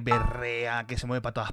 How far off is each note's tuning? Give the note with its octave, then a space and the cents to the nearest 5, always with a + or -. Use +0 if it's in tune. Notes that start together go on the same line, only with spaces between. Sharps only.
A5 +5 C#6 +40 E6 +0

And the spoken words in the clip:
berrea, que se mueve para todas